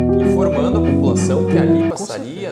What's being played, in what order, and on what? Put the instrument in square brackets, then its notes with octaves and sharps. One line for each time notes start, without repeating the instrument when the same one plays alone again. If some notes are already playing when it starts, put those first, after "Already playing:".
Already playing: [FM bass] E2 [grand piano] B2
[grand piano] G4
G3
D5
B3
[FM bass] E2 [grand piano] E4
[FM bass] F#2 [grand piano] C#3
[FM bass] G2 [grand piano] F#3
[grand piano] F#3
A#4
E3
E4